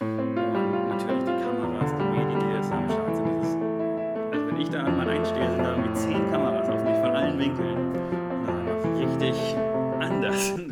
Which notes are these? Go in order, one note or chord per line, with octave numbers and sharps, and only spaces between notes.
A2
C4
F4
G3
F4
G3
C4
F4
B3
E2
D3
G3
D3
G3
G3
E2
A3
E3
E3
E3
A3
E4
E4
A3
D4
E3
E3
F2
A3
A3
F2
F2
A2
A2
G3
E4
E4
A2
E4
B3
F2
C3
F3
C4
F3
F3
C4
F2
A3
E3
C3
A3
A3
A3
C3
C3
G3
G3